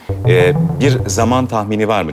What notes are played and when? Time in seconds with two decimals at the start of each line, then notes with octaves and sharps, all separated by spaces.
0.09 G2
0.25 B2
0.40 D3
0.55 E3
0.69 D3
0.85 B2
1.00 G2
1.22 G2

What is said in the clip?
Ee, bir zaman tahmini var mı?